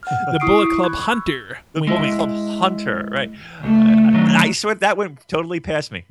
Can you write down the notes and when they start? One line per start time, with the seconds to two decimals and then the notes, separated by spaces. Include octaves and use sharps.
0.03 F#5 F6
0.40 E4 C#6 D#6 C7 D7
0.83 B5 C#6 F#6 G#6
1.03 E6
1.87 G#3 E4
3.63 C#2 A3
4.14 D3 D#3 F#3